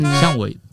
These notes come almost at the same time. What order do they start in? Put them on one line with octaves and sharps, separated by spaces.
F4 F#4 C#5